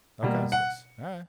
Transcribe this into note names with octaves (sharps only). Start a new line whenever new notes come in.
B2 G3 A#3
F#5